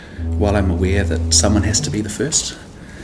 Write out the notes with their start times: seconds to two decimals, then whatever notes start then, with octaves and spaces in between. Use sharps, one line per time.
0.18 E2
0.50 E2
1.79 D3